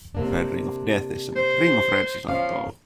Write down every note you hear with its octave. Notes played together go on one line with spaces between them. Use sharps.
C3 A#3 D4
C5
F3 C#4 F5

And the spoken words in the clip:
Red Ring of Deathissä, mutta Ring of Red se saattoi olla.